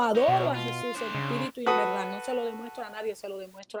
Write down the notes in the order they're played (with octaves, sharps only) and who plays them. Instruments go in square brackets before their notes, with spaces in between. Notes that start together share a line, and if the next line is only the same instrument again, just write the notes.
[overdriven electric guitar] D#4 C#5
[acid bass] B2
[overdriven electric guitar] F4
D4 C5
[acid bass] C#3
[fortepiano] F#4 A4 B4 D#6